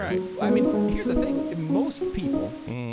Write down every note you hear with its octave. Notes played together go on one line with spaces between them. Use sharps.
F#3
G#3
B3
C#4
D#4
G#3
B3
D#4
C#4
D#4
C#4
F#4
C#4
D#4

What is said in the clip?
Right. I mean, here's the thing. Most people, mm.